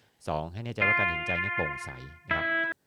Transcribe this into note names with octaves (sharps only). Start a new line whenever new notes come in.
F4
E4